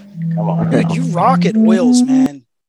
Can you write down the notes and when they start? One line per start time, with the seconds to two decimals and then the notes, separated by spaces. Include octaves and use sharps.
0.14 E3
1.24 F3
1.52 A3
1.79 B3
2.07 C4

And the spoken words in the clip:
Come on. dude you rock at oils man